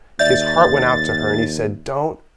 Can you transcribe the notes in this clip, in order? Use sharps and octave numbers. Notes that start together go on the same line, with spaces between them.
D#2 D5 E5 G6 A6